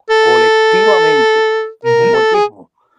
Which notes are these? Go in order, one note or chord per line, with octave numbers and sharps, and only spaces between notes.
A4
A#4
A4
G#4